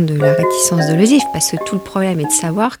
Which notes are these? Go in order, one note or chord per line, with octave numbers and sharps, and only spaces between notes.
G#4 C5 E5
F#4 D#5
C#4 D5 E5
G#5
G4 D#5
D#4